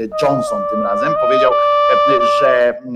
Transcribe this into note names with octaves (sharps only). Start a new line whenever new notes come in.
D#5
D5
D#5
D5
D5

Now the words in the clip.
Johnson tym razem powiedział, e, że